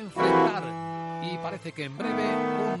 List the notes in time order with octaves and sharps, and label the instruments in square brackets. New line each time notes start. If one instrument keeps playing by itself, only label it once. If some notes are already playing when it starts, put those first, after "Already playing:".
[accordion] C3 E3 A3 A#3 E4 F#4
E3
D#3 A3 B3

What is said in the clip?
enfrentar y parece que en breve un